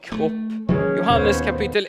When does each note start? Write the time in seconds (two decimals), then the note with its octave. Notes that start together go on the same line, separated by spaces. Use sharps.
0.12 A3
0.69 D#3 F#3 A#3 C#4 G#4 C#5
1.10 D#2 A#2 B3 C5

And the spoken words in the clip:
kropp. Johannes kapitel